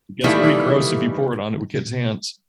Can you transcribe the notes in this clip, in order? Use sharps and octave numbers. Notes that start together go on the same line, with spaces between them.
D#3 E3 G3 A3 A#3 E4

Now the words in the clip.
It gets pretty gross if you pour it onto a kid's hands.